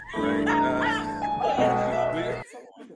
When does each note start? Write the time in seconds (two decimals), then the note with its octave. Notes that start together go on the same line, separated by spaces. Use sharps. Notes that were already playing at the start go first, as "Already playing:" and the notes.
0.13 G2 E3 A3 B5
0.49 A#5
0.85 A5
1.22 G#5
1.42 G#5
1.49 G5
1.57 B1 B2 G#3 F#5
1.92 E5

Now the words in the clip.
right? Uh, Oh yeah. We- so